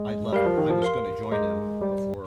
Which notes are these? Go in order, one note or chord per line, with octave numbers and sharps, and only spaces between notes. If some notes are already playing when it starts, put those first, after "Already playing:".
Already playing: G#3
G3 G4 A#4 F5
F3
D#3
F3
A#4 F5 C6
G#3 D#5 A#5 D6 G6
G3 C5 G5 D6